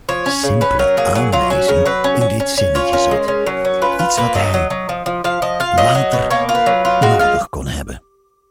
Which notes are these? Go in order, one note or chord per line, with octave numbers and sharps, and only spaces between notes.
F3 C#5
C#4
C#3
C#4 B4
F#3 A#4
A#3 G#4
F#3
F#3 F4
C#4 F#4
C#3 A#4
F#3 B4
C#4
C#4
C#4
C#4
F4 C#5
C#4 A#4
G#3
C#4
F#3
C#4
F4 B4
F4
A#3 B4
F#3 D#5
F#3
F#3
F3
F3
F3 F5
F3 D#5
F4 F5
F#3 D#5
F#3
B2
A#3 C#5
F4
B4
F#3
F4
G#3 F#4
F4 F5